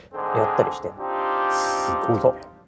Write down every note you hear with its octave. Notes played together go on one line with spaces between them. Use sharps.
G#2 D3 G#3 C4 G#4
C4 D4 D#4 F4 G4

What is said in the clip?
やったりしてるすごい、ね、そう。